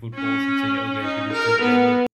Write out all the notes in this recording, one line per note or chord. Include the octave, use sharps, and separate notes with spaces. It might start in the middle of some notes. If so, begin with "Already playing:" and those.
C#4
D#4
A#4
B3